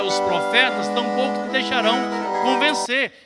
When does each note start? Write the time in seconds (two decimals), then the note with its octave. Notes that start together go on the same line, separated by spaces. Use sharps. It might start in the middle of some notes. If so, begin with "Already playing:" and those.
Already playing: G3 B3 D4
0.10 F#5
0.29 F5
0.68 G#3 B3 D4
1.44 G#3 B3 E4
1.82 F#5
1.93 F#5
2.02 D#5
2.11 A#4
2.20 G3 B3 D#4 A4
2.34 G#4
2.47 G4
2.60 F#4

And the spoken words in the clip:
aos profetas, tampouco te deixarão convencer,